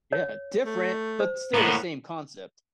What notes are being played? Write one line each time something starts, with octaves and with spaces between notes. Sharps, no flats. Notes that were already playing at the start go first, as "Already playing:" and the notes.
C#5
A3
C5
A2 A#3 B3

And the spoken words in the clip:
Yeah, different, but still the same concept.